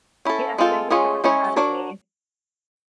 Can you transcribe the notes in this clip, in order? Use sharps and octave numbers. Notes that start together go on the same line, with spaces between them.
C#4 E4 A4
G#3 C4 F4 A4
G#3 C#4 F4 G#4 C#5
G#3 C#4 E4 G#4 C#5
D4 F#4 A#4 C#5